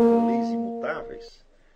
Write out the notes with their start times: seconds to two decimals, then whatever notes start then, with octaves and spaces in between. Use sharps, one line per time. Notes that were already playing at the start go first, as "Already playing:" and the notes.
Already playing: A#3